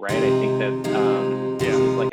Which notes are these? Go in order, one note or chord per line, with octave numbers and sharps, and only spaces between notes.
C3 F3 G#3 D#4
C3 F3 G#3 D#4
C3 F3 G#3 D#4